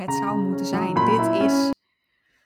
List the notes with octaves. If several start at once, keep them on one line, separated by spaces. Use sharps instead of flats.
C#3 A#5
C#3
C#4
F#3
A#2 B5
E4
C#4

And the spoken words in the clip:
het zou moeten zijn. Dit is